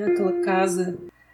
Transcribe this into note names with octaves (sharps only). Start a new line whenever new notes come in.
F4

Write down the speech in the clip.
Naquela casa.